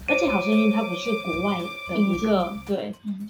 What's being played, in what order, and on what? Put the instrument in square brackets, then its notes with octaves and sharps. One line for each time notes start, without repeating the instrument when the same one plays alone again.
[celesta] C5 C#5 [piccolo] D6 [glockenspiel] D#7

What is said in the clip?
而且好声音它不是国外的一个，对，嗯。